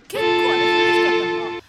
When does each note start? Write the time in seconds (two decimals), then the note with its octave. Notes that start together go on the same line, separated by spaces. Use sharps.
0.16 F4 A4